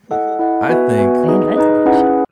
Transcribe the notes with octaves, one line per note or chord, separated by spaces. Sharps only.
E4 A4 D#5 F#5
E4 A4 D#5 F#5
B3 F#4 B4 E5 G#5
B3 F#4 B4 E5 G#5
D#4 G#4 B4 D#5
D#4 G#4 B4 D#5
C#4 E4 G#4 B4 F#5